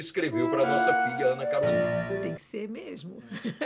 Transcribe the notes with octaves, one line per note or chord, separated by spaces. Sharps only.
E4
A#3 F4 F#5 F6
D5
A#1
G3 D5